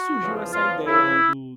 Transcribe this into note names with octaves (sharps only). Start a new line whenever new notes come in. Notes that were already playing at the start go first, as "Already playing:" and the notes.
Already playing: F#4
E2 C#3 F3
E2 C#3 F3 F4
E2 C#3 F3 E4